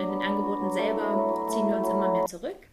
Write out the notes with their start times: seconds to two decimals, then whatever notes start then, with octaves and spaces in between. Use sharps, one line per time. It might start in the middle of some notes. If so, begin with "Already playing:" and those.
Already playing: F#3 D4 F#4
0.09 B3
0.26 D4
0.44 F#4
0.61 F#3
0.79 A3
0.96 E4
1.13 F#3
1.31 F#3
1.48 A3
1.65 E4
1.83 F#3
2.01 F#3